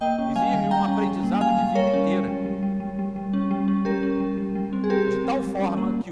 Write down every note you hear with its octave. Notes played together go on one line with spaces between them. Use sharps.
A#3 D#5 G5
C#4
G3 F5 G#5
D#3
G3 G5 A#5
C#4
G3
A#3
G3 F5 G#5
G3
G3 A#4 C#5
C#4
G3
G3
G3
G3
G3
G3
G3
C#4
G3
C#4
G3 G4 A#4
C#4
G3
G3
G3
C4
G#4
C4 G4 A#4
C4
G3
G3
C#4
A#3